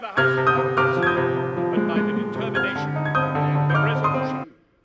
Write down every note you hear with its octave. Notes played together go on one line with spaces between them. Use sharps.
C3 F6 G#6
C3
D#6 G6
C3
C3 D6 F6
F3
G#6
D#6 G6
C3
C3
F3
G#3
G#3
G#3
C3
C4 F6 G#6
D3
D#4
G#6
C4 D#6 G6
D3
D3
G6
D#4 D6 F6
C4
C6 D#6
C4